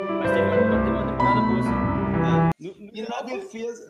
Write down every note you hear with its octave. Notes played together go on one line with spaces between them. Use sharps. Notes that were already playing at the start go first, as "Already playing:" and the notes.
Already playing: F#3 G3 D5
E4
G2 C5
B4
G3 C5
B4
A3 C5
C2
E4
C4
B2 B5
A3
B2
C2
F#2
G3
E3
E3